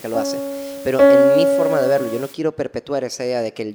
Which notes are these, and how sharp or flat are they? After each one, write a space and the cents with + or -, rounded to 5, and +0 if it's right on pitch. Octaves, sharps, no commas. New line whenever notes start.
C#4 +5
C#4 +10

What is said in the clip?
que lo hace, pero en mi forma de verlo, yo no quiero perpetuar esa idea de que el